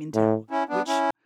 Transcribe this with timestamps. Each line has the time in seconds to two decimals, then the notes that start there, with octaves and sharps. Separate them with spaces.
0.14 A2
0.50 C#4 E4
0.69 B3 D4
0.87 C#4 E4